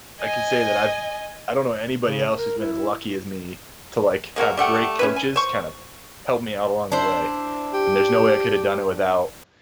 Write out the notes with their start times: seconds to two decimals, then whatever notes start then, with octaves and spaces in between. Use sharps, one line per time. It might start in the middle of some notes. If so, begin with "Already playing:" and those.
0.21 D#5 G#5
2.04 C#3
2.34 A#4
2.58 E4
4.36 G#3 A#3 F#4 A#4
4.57 G3 A3 F#5 G5
4.99 C#4 E4 B4
5.16 G#5
5.36 C5 C#6
6.92 D4 E4 C5
7.74 G4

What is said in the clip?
I can say that I've I don't know anybody else who's been as lucky as me to like have great coaches kind of help me out along the way. And there's no way I could have done it without